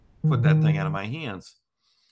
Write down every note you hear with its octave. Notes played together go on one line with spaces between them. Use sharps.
D#3
A#2
D#3